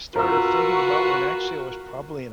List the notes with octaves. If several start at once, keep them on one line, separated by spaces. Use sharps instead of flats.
F4 F#4 A#4 B4 E6